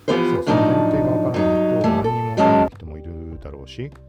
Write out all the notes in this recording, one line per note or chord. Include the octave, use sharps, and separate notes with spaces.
E3 F3 B3 G4 B4 C5
F#2 A2 F3 D4 D#4 A#5
G2 F#3 D#4
D#2 E3 G3 A3
A4
G2 D#3 F#3 G#3 C#4 A5